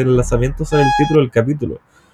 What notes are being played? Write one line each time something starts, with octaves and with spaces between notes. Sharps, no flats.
D1
G#5